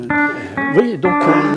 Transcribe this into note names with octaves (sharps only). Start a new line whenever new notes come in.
D4
C#4
D4